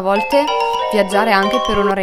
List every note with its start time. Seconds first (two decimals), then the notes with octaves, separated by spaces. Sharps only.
0.15 C5 F5 A5
0.32 A#5
0.48 A#4 D5 G5 B5
0.60 A#5
0.73 B5
0.79 C5 D#5 F#5
1.11 G4 B4 D5 F5
1.43 C5 D#5 G5 C6
1.53 C#6
1.65 C6
1.75 G#4